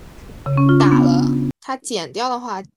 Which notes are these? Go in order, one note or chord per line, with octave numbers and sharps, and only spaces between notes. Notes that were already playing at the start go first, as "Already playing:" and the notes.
C#3
C#4
F4
D4
B3